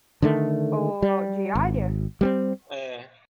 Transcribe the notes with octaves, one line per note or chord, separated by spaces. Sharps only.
D3 D#3 A3
G3
G#1
G3 B3 C4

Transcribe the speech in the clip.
O de área, É.